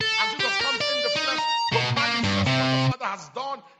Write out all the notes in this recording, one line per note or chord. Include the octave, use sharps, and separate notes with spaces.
A4
G4
A#4
D5
D#4
A#5
B2
A#3
G2
C3